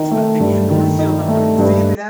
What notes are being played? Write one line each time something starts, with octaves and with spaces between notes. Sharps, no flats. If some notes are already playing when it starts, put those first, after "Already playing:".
Already playing: D#3 D#4
A3
G2
D#3
D#4
A3
G2